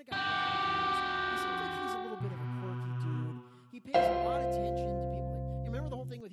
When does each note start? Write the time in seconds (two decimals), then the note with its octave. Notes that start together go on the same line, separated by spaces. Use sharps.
0.12 F#4 G4
2.20 B2
3.94 C2 F4 C5 E5 F5